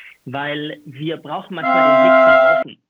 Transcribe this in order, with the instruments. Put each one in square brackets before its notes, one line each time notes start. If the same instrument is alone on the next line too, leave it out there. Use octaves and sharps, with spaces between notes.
[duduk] C4 [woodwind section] E5 F5